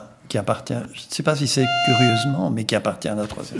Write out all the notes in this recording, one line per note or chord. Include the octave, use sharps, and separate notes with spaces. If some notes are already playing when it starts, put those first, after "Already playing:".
F5